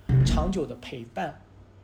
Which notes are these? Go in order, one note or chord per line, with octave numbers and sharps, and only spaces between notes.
C#3
D3
C#4
D4
B3